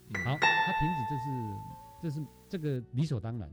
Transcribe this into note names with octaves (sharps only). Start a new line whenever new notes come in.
B6
A5 A#6